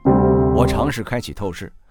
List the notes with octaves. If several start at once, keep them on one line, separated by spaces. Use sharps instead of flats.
D2 C3 G3 C4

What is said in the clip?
我尝试开启透视，